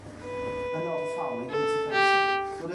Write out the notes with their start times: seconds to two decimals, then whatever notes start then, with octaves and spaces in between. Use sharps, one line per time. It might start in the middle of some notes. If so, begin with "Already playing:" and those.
0.23 B4
1.50 A4
1.92 G4